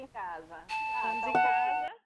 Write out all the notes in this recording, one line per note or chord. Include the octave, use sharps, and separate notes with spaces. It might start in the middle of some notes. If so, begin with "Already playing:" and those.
A5
F#5